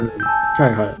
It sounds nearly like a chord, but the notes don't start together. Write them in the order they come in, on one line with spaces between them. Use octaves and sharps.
G6 E6 G#5 A5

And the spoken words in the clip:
うんはいはい。